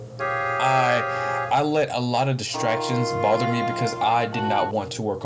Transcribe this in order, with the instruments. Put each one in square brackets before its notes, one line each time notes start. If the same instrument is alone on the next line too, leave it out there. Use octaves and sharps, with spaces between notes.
[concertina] G4 G#4 C#5 F5 G#5
[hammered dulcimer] D#3 [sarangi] F4
[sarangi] F#4 [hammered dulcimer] A5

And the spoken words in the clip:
I I let a lot of distractions bother me because I did not want to work